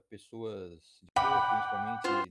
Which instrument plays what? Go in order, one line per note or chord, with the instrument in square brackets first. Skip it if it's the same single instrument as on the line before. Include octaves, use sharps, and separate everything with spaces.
[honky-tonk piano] F#5 G5 D6 [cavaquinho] B5
[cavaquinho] F4 C5